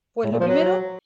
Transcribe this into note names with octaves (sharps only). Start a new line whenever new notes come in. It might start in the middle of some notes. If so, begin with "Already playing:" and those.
A2
A#2
F3
F#3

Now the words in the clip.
Pues lo primero